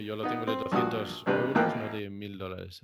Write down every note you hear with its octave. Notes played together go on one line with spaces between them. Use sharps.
B3 D#4
C4
A#1 G2 A#3 F#4 D#6
A1 G2 C3 D4 B4
G#1 E2 A2 A#3 G5 F#6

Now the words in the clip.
Yo lo tengo de 200 euros, no de 1000 dólares.